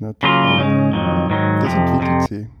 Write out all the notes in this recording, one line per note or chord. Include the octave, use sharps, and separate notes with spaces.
C#3 F#3 A#3 F4
C#3 G#3 C#4
F2 D#3 F#3
G#2 D#3 F#3
F2 C3 F3
F2 C3